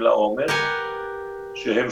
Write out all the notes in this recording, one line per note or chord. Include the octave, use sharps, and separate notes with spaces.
G4 A#4 B4 F#5 G#5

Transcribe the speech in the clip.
לעומר, שהם